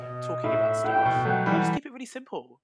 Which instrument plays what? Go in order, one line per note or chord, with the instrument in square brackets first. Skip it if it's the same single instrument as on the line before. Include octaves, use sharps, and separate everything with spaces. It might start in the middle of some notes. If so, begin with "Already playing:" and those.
Already playing: [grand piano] B2 [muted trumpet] D#5
[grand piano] A2 [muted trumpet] E5
[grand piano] A2 [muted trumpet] G5
[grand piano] A2
B2
[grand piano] F#3 A3 [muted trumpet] F#5
[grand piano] E3 G3